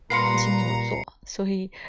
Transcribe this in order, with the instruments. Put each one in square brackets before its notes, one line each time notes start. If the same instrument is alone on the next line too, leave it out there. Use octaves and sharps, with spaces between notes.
[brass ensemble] A#2 G3 [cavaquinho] B4 F5 C6 [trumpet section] A#5 [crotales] C7 C#7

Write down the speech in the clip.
金牛座，所以